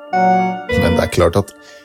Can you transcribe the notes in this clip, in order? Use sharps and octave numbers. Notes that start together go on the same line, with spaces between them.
A#2 F#3 F#5
A#3 B4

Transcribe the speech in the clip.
Men det er klart at